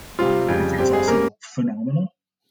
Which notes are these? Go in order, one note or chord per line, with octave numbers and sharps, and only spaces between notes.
C3 G3 C4 F4
F2 C#3 G3
G2 G3 C4 G4
G#4
G3 A#3 C#4 A#4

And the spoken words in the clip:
um, and it's it's also phenomenal.